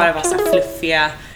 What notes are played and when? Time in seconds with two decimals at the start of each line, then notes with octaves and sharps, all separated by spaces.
0.24 F4
0.31 F#4
0.38 G#4
0.46 E4
0.53 C#5